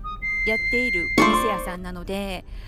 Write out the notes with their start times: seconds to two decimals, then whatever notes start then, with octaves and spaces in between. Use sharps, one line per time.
0.04 D#6
0.22 C7
1.18 A3 D4 F4 C5 D5 C#6
1.33 C6